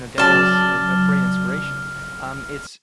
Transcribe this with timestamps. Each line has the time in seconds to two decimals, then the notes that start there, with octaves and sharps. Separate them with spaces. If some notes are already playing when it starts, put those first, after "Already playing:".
0.18 C#3 F#3 D5 A5 F6